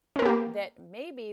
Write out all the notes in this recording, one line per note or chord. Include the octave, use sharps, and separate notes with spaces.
A#3 B3 C#4 G4 A#4